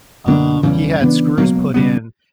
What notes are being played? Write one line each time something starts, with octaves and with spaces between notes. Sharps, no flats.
F#2 D3 A#3 D4
E2 C#3 E3 G3
C#3 E3 B3 D4
C#2 B2 F#3 A#3
C#3 G3 B3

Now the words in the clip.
Um, he had screws put in